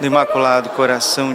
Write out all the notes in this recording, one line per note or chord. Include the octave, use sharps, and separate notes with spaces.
D5
D#5